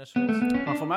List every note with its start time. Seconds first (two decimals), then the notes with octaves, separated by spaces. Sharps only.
0.16 B3
0.29 A3
0.42 B3
0.54 C#4
0.67 D4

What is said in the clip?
Assault. Maar voor mij